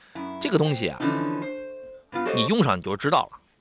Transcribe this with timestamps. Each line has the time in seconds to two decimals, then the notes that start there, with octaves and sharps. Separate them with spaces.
0.15 F#2 E4
0.65 C5 G5
1.00 D3 E3 F3 C#4 D#4
1.42 C5
2.12 G2 B3 F4
2.25 F#4 G4 A4 C5 C#5 D#5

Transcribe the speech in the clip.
这个东西啊，你用上你就知道了。